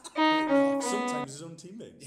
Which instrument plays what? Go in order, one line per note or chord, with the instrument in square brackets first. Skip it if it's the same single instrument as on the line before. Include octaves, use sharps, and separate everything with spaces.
[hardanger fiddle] D#4
C#4
B3